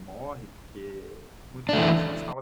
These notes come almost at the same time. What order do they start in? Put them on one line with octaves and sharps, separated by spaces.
D4 A3 E3